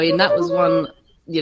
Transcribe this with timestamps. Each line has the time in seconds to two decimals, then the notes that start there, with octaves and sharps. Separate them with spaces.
0.09 C#5
0.19 C#5
0.29 D5
0.39 F4
0.49 C#5